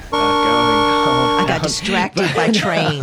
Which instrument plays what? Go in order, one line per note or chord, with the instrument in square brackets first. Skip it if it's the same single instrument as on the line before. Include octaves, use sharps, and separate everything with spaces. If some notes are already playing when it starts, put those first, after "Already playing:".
[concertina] D4 A#4 C#6